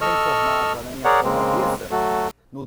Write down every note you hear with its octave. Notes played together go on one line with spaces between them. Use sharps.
A4 D#5 C#6 E6 F6
G#4 A#4 C#5 D5 F#5
C#3 G#3 A#3 C4
F#3 A3 F#4 A4